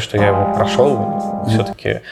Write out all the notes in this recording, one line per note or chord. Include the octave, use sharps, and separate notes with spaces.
F3 G3 G#3 B4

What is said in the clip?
что я его прошел, все-таки